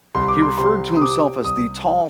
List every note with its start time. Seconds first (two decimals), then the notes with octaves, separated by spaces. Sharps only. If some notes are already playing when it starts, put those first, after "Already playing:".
0.15 C2 C6
0.28 D6
0.42 C6
0.58 C3 C6
0.97 D#6
1.01 C3 D6
1.44 C2 D#6